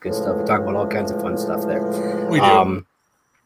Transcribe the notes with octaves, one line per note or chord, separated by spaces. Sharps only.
A2 C#3 E3 F3 G#3